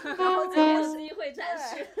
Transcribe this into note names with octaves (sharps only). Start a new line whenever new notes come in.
F#4
D#4